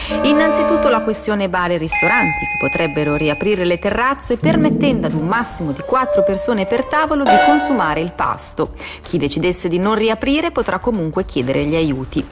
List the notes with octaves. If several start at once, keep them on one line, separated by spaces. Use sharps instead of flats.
A3 D#4 C#5 D5
G#5 C7 D#7
D#3 E3 G#3 A3 B3
F4
D#3
C5
C#5
D5
A#5
G3
C5
C#5
D4 F#5 G#5 A#5